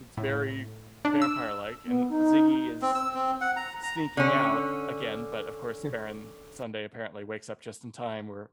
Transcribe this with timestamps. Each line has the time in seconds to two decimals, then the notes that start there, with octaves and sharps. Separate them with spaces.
0.17 A2
1.05 D4
1.22 E6
1.86 B3
2.09 D#4
2.82 C4
2.95 E6
3.14 C4
3.41 F#5
3.56 A#5
3.83 A#5
4.17 D3 C#4